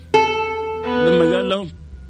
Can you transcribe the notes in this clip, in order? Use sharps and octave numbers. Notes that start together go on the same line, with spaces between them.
A4
B3 B4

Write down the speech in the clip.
لما قال لهم